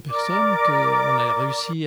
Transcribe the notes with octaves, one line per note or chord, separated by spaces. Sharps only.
A#4 D5 D6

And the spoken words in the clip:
personnes, qu'on a réussi